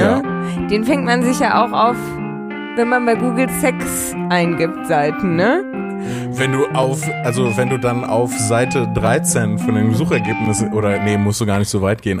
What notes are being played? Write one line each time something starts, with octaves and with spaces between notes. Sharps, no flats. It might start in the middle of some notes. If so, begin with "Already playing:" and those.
Already playing: C4
F3 G4
C4 F4
F3
G#3 D4
G#3 D#4
D3 F4
G#3
D4
D4
F3 G4
D4
C4 F4
F3
C4 D#4
F4
D#4
C4
C4 D4
C4
G3 F4
B2
D4 G4
D#3
D#3 F5
D#5
G3
G#5
C4 G5
C4
C4 F5
F3 G#5
F3
F3
B3
F3
G#5
D4 G5
G#3
D4 F5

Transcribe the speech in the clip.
Ja. Den fängt man sich ja auch auf, wenn man bei Google Sex eingibt, Seiten, ne? Wenn du auf, also wenn du dann auf Seite 13 von den Suchergebnissen, oder nee, musst du gar nicht so weit gehen.